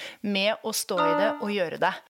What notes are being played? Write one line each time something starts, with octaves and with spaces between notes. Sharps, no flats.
D4 A#5 D#6 F6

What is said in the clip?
med å stå i det og gjøre det.